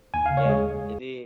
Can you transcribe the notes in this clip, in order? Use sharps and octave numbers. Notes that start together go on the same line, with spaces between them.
D#2 G#5
C#3 F5
C#5
G#3 G#4
D#2